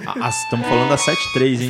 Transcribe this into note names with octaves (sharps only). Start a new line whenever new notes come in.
A5
B3 D#4
C#6 D#6